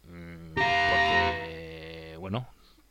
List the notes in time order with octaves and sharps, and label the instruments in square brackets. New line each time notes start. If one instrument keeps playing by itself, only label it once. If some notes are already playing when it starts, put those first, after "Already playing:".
[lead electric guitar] G4 F5 [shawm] A#5